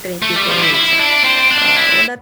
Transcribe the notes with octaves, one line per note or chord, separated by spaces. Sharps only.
A3
G3
F3
D4
E4
E4
D4
C4
D4
E4